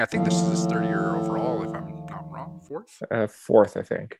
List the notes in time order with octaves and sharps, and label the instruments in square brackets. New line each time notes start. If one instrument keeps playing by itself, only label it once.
[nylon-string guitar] D#2 F3 F5 [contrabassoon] A2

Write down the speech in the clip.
I think this is his third year overall, if I'm not wrong. Fourth, uh, fourth, I think.